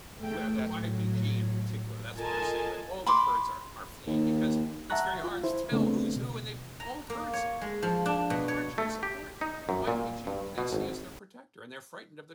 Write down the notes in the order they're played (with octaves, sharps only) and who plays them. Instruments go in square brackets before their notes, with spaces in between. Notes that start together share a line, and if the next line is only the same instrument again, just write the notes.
[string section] E2 A3 G5
A2 F#3
F4 A4 A#4 D#5 G#5 A5
[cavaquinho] B5 C6 D6
[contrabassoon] D#2
[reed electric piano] E5 F#5 A5 A#5 C#6 F#6
F4
E4 C5
C#3 A3 B3 C4 D4
B2
[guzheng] A#5
A#3
C#5
G#3
F3
D4
B2
C#5
[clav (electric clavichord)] A3
G4
D#4
F#2
A#2
G2
B2
G#1